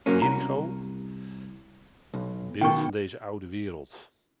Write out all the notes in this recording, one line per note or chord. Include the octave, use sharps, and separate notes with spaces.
F#3 A#3 C#4
C2 A#5
B1
B2 D#3 G5 C#6